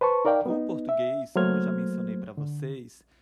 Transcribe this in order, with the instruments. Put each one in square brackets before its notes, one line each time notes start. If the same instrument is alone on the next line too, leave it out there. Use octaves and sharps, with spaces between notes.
[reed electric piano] B4 C5 A5 C#6
D#4 A#4 D5 F5 G5
B3 D#4
E5
F#3 A3 A#3 C5 F6 G#6
D3